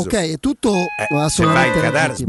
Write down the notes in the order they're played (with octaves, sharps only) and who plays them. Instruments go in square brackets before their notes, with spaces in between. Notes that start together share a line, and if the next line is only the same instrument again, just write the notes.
[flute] G#5
[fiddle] D4 C5 [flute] B4 [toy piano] D#6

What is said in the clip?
ok, è tutto Eh, se vai assolutamente in Qatar legittimo.